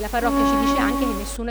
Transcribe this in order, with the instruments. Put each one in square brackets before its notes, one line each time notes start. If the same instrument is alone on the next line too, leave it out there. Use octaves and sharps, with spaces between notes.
[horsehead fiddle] C#4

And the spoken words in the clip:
la parrocchia ci dice anche che nessuno